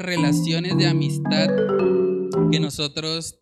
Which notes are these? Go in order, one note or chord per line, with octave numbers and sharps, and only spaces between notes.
E3 B3 D4
D3 F#3 B3 D4 E4
G3 B3 D4
C#5
B4
A4
G4
F#3 C#4 F#4
E3 A3 D4 G4